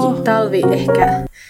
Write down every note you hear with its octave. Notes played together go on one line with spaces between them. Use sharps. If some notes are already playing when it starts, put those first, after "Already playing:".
Already playing: C#3 F3 C4
C3 F#3 C#4 F#4 A#4
A#4 C#5
F#5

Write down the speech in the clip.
se talvi ehkä,